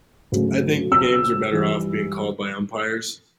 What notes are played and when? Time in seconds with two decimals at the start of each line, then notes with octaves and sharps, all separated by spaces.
0.32 D2 C#3 F#3 A3
0.92 E6
1.53 G2 E3 G3